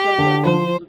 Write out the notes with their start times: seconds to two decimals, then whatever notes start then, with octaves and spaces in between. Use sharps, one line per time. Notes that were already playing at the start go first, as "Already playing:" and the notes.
Already playing: G4
0.18 D3
0.45 F3 C5